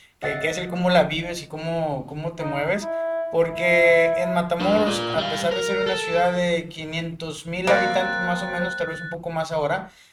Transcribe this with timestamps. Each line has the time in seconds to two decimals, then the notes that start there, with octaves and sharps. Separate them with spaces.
0.22 D#5 F#5 E6 A6 C7 C#7
2.39 D#4
2.83 E4
3.46 E4
4.60 D4 B4
4.87 F4 D5
5.18 G3 F5
5.51 A#4
5.86 A4
7.67 A#3 C4 F#6 A6